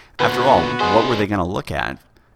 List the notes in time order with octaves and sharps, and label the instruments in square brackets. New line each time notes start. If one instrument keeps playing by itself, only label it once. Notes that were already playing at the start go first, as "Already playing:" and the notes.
[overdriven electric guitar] A#2 D3 [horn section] B3 F#4 [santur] B4
[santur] G#3 [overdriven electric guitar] D4 C5